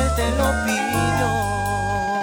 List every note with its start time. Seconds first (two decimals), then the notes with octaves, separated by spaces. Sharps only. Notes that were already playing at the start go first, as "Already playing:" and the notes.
0.22 D3 F#4 B4 C5 D#5 A#5
0.39 A3 D#4 C#5 D5 F5 A5 A#5
0.62 C5 G5 F#6
0.77 C#4 E4 F#5 G#5
0.94 D3 E4 F4 A#4 B4 C#6 F#6
1.12 D4 E5 A5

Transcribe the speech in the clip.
te lo